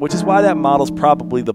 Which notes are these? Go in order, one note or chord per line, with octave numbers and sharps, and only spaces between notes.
F3 G#3 A3 D4 D#4 F4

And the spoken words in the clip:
which is why that model is probably the